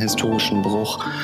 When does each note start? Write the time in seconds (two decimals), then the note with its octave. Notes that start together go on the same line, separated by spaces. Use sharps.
0.07 G1 F2 D3 A3 G5
0.20 G5
0.32 A5
0.55 A5
0.64 A#5
0.74 A5
1.06 D3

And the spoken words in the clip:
historischen Bruch